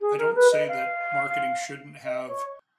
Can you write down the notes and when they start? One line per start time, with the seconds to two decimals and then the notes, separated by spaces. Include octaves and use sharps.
0.01 G#4
0.18 A#4
0.35 B4
0.51 D#5
0.68 F5
2.05 D#5
2.28 C#5